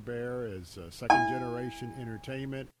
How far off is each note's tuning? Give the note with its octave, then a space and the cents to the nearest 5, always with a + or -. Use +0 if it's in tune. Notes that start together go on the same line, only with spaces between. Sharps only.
E4 +0 G#5 -30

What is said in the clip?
Baehr is uh, second generation entertainment.